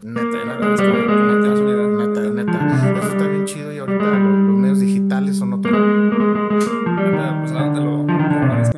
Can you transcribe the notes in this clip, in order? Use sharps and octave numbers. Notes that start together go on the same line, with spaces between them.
A#3
G#3
G3
A#3
G#3
F3
D3
C3
G3
G3
G#3
G3
G3
G#3
G3
A#3
G#3
A#3
G#3
G#3
G#3
A#3
F3
G3
D#3
D3
F3
D#3
D3
C3
A#2